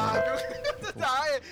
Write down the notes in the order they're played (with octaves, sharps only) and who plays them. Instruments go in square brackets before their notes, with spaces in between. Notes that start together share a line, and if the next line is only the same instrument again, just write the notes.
[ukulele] B4 C5 E5